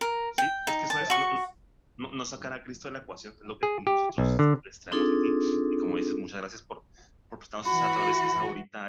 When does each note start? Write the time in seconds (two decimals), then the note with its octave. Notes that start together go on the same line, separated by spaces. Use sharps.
0.01 A#4
0.38 G5
0.67 D#4
0.90 A5
1.10 F#4 C#6
3.63 G#4
3.87 G4
4.18 B1
4.39 D3
4.92 C4 D4 D#4 F4 G#4 A4
7.65 E3 F#4 B5